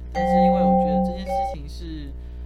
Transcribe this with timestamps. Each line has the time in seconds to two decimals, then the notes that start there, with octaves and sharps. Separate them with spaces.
0.15 F#3 C5 G5
1.26 C#5 G5